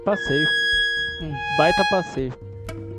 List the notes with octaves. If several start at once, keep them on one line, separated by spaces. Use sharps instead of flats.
G#6
G#5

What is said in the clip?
passeio. Um baita passeio.